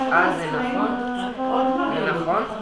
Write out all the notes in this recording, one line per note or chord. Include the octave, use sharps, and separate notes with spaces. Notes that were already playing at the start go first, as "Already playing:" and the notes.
Already playing: C4
B3
C4
C4
C#4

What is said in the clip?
אה, זה נכון? עוד דברים. זה נכון?